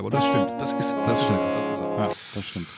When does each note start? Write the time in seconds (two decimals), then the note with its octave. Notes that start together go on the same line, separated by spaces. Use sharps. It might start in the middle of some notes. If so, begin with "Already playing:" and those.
0.13 A#2 A#3 C#4
0.54 C#4
0.95 G#2 F3 G#3
1.77 G#2 F3 G#3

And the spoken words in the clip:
Aber Das stimmt. Das ist, das, Das ist er. Das ist er. Ja, das stimmt.